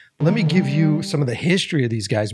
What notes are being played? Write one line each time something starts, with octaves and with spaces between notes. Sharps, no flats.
D#3
A#3
E3
D3
G3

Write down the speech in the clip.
Let me give you some of the history of these guys.